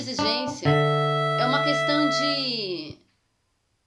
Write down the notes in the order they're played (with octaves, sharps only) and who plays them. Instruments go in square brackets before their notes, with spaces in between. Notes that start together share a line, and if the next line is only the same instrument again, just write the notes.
[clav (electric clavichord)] D4
[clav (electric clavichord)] D3 [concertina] E5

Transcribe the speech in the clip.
exigência. É uma questão de.